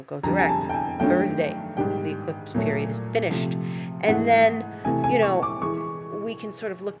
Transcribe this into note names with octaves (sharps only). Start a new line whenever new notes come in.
F2 D3 G3 A#5
G#5
A5
G5
G#5
G2 D#3 F#3 A3 G5
G#2 D#3 G3 G5
A#2 F#3 A3
C3 F3 A3
G#2 E3 A3 F#5
C3 E3 A3 G#5
G#5
C#6
D6
E3 G#3 C#6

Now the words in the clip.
will go direct. Thursday, the eclipse period is finished. And then, you know, we can sort of look